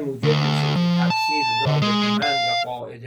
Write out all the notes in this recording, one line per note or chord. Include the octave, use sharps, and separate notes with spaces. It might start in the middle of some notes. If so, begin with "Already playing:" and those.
D2
F3
A5
D3
G#3
F5